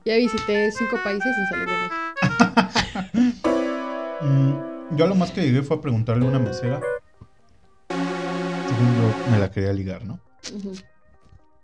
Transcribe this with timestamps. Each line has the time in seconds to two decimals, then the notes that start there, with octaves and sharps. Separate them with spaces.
0.25 A4
0.55 A5
0.76 C5
0.94 F#4
1.21 G5
1.53 F4
1.67 A4
1.91 E4
2.17 C#5
2.30 A#4
3.44 C4 E4 B4 C#5 D5
6.21 C#3 B3 C5
6.46 F#4
6.66 B5
6.81 B4 C#5 D5 C6
7.90 F3 C#4 F#4